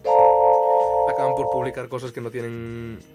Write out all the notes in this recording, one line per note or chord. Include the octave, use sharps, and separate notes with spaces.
A4 C5 D5 F5 A5 A#5